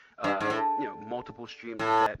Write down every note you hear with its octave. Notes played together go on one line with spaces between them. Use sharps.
G2
G#2
A2
A2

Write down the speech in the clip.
uh, you know, multiple streams of debt,